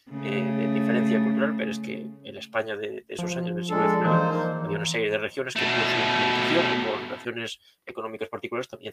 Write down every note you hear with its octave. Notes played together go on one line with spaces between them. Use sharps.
C#3 A3
F3
G#3 D4 A4
E3 A#3 D#4 C5
B2 A3